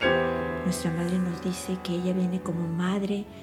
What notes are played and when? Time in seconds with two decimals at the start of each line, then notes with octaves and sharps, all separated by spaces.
0.01 E2 G4 C5 G#6 C#7 F7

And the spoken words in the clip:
Nuestra madre nos dice que ella viene como madre